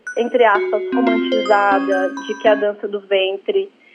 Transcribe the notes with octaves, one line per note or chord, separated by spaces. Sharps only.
F#6
F#4
C4
F4
C5
D#6
C#4
G6
B5
C#4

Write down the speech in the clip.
entre aspas, romantizada de que a dança do ventre